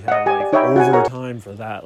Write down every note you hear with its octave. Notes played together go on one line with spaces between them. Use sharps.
D#5 F#5
G4 G#5
D5
D#4 C#5 D#5 E5 G5 B5
F#4 F#5 G#5
G#4 A#4 C#5 F#5 A#5